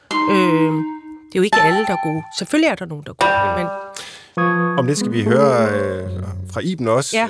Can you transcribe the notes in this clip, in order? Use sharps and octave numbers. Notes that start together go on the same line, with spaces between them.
D#4 C6
A5 E6
G5
G3
F3 B4 C#6 D#6 G#6
G#3 B3
A3 G#4
C5 C#5
F#2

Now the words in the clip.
Øh, det er jo ikke alle, der er gode. Selvfølgelig er der nogen, der er gode, mm. men... Om det skal vi høre øh, fra Iben også, ja.